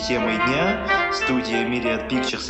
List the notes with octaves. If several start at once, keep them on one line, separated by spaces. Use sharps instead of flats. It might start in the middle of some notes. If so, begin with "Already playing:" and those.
Already playing: A3
D#4
F3
F4
C3
F4
C3 G4
F4
G4
A3 A4
F3 G4
A3 D#4
F3 G4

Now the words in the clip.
темой дня. Студия Myriad Pictures